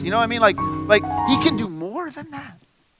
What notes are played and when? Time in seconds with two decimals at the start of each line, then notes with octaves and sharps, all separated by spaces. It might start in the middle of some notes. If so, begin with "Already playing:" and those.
Already playing: G#1 F#2 C#3
0.58 F#1 F#2 D#3 C#6
1.03 F#5
1.10 G#5
1.18 A#5
1.25 C6
1.32 A#1 G#2 D#3 C#6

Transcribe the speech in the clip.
You know what I mean? Like, like he can do more than that.